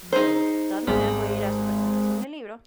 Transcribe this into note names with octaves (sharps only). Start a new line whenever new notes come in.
D#4 G#4 C5
G#1 G3 G#3